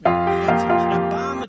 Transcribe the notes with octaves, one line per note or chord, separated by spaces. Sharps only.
F2 F4 F5
G4 G5
F3 A#3 F4 F5
F4 F5
F2 G4